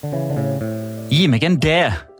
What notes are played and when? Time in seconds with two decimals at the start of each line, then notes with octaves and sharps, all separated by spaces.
0.03 D3
0.12 C#3 E3
0.30 D3
0.37 A2 C#3
0.61 A2